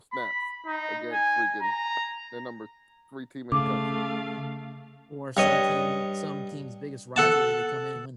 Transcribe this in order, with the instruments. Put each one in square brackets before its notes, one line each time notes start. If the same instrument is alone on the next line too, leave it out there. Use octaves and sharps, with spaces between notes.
[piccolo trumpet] B5
D#4
G#5
A#5
[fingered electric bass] C#3 [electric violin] A3 F5 [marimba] D6
[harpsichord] G2 C#5 D#5
A4 F#5 A5